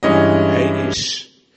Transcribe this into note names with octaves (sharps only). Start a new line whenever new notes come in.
G2 E3 G#3 C#4 D#5